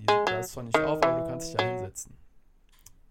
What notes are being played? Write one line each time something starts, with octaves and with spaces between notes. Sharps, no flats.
G#3
F#3
D#3
E3
F#3